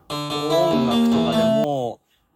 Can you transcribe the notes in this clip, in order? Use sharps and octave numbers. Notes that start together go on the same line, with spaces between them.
D3
D3
E4
D#2
A#3
E2
A3